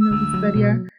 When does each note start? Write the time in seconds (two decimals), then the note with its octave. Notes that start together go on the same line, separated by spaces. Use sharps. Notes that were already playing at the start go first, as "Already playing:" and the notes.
Already playing: E6
0.11 D2
0.34 F#3
0.55 B2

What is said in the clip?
nos gustaría